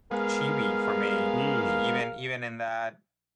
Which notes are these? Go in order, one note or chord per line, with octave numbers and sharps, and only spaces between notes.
G#3 B3 G#4 A#4 F5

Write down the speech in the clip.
chibi for me. Mm. Even even in that